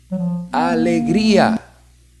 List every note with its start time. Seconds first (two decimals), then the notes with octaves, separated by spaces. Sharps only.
0.12 F#3
0.18 F3
0.52 B3
0.70 A#3
1.22 A3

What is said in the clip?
alegría